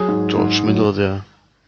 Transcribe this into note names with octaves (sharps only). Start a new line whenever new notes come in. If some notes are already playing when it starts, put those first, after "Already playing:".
Already playing: F#3 G#4
G#2
G#2
F#3